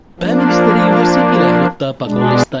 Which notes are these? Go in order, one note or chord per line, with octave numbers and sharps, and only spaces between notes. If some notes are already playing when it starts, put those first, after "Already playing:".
F3 A#3 D4
B2 G#3 D4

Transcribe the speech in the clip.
pääministeri Juha Sipilä ehdottaa pakollista